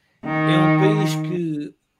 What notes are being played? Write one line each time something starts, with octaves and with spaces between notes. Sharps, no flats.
D#3